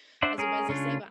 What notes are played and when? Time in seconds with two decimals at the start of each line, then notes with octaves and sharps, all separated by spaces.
0.22 D4 C5 D5 E5 F#5
0.38 C#4 G#4 A#4
0.69 C#3 C#4 D4 F4